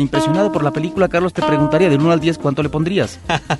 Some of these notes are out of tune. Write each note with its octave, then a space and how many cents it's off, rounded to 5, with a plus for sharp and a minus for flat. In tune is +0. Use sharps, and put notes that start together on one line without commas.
D#4 +30
D#4 -25